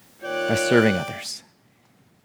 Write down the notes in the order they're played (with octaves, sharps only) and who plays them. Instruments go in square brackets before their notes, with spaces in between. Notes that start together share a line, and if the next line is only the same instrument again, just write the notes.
[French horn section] D#3 A#3 F4 [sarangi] C#5 [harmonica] D5 G5 [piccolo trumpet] F#6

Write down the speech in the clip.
by serving others.